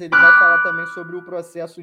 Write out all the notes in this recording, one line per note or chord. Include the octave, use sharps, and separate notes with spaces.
B5 D6 F6 F#6